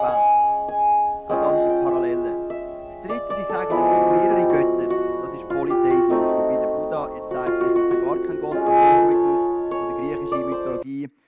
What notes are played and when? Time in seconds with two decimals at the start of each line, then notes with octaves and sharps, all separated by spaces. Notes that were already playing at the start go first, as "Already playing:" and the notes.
Already playing: G#3 C#4 D#5 F#5
0.08 G#5
0.68 G#5
1.29 G#3 C#4 F4 G5
1.49 F#5
1.69 G5
1.89 E5
2.50 E5
3.09 D5
3.30 D5
3.49 A4
3.70 F3 G#3 B3 E4
3.90 F#4
4.10 F4
4.30 G4
4.50 F#4
4.90 F#4
5.50 F4
5.70 G4
5.90 F#4
6.10 A3 C4 D#4
7.31 F#4
7.46 F4
7.61 F#4
7.76 F#4
7.91 F#4
8.51 G#3 C#4 F4
8.66 G#4
8.81 A4
8.97 B4
9.11 C#5
9.71 C#5
10.32 D5
10.52 C5